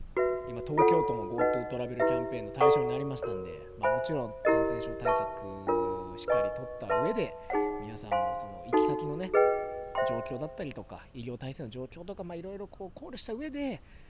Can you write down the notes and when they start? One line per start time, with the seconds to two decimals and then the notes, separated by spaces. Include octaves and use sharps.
0.17 F#4 B4 E5
0.78 F4 A4 C#5 F#5
1.38 D#4 F#4 B4 D#5 F#5
2.00 E4 G4 B4 E5
2.61 A4 D5 F#5 A#5 C#6
3.23 F#4 A#4 C#5
3.83 C5 E5 G#5 B5
4.45 E4 G4 A#4 D#5
5.05 B4 E5 A5 C#6
5.67 D4 F4 A#4 C#5
6.28 B4 D#5 G#5 C#6
6.89 B4 E5 A5 C6
7.50 D#4 G#4 C#5 F#5
8.12 C5 F5 G#5 C6
8.73 D#4 F#4 A4
9.34 G#4 B4 D#5 G5
9.95 C5 E5 G5 C6